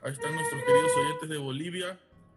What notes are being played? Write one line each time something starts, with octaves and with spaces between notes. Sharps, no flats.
A#4
B4